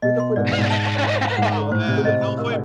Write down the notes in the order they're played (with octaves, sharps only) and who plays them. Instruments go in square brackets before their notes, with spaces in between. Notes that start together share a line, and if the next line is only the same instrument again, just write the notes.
[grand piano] B2 [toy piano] D#5
[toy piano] C6
[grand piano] G#2 [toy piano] D5
[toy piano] D5
[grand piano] G#2
[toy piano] A5
A5
F5
F5
[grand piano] G#2 [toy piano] F#5
[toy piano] A#5
[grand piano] A2 [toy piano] C5
[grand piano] C3 [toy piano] C5
[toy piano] D#5
B5
A#4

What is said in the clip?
coisa foi depois da Não, Foi é, não da foi bye.